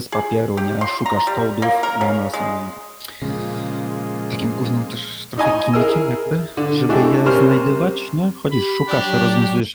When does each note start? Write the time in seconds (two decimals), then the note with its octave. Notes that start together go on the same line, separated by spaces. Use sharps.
0.12 G#4
0.57 G4
0.81 C6
1.06 A#5
1.27 G3
1.62 A#3
1.83 A#4
2.01 C#3
2.34 G#3
3.22 A#2 C#3 F3 G#3
5.38 D#4 D#5 G#5
5.73 E4 G#4 A#4 E6
6.57 D3
6.89 G#3 D4 E4 F#4 G4 A4
7.25 C3 G3 C#4 A#4 C5 F6
8.52 G4 B5
8.88 F#3 D4 G4 D5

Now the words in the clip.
z papieru, nie? Szukasz toadów, bo one są takim głównym też trochę gimmickiem jakby, żeby je znajdywać, nie? Chodzisz, szukasz, rozwiązujesz